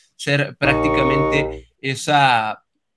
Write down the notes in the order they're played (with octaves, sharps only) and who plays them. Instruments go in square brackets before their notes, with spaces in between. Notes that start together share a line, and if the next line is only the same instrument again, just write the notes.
[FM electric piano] A#1 [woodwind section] D#2 [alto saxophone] D#4 [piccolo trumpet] C#6